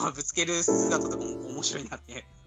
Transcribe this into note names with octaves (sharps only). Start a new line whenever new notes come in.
A#2 G3 C#4 E4 A4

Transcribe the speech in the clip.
ぶつける姿とかもこう面白いなって、